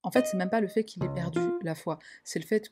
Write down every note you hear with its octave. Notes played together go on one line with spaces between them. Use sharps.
D#5
C#2
F4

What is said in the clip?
En fait, c'est même pas le fait qu'il ait perdu la foi, c'est le fait